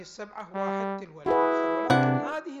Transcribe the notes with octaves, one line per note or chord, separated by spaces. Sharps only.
G3
E4 F#4 G#4 B4
C3 D4 E4 F#5